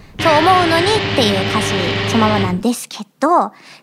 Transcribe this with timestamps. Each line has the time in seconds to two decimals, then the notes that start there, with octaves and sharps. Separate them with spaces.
0.20 G#2 G3